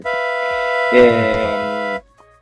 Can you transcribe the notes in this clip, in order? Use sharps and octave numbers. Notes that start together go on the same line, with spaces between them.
B4 E5 F5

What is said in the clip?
sì. Ehm,